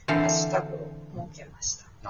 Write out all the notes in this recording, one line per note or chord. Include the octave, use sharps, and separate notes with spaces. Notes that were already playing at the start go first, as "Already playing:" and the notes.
D3 E3 C4 A4 F5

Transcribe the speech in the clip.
ハッシュタグを設けました。